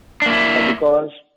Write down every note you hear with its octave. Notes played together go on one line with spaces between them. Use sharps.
A#3 D4 E4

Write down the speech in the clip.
Uh, because